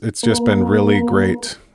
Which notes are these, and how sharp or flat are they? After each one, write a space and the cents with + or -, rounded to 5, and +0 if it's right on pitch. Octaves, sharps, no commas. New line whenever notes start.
A#3 +30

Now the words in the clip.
It's just been really great